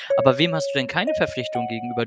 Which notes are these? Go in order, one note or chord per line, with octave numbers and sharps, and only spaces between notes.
C#5
D#5
F#5